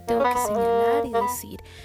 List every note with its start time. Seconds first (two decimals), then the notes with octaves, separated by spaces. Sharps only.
0.08 A#3
0.20 C#4
0.24 B3
0.35 B3
0.46 G#3
0.56 A#3
1.14 A#3
1.21 B3